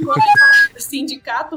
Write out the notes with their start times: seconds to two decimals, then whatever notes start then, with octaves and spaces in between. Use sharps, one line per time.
0.09 D6
0.18 A5
0.27 G#5
0.36 G#6